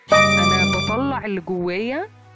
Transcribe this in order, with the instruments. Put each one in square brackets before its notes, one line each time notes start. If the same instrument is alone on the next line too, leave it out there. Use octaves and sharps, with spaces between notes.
[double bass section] F#1 G3 [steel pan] D#5 [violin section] D6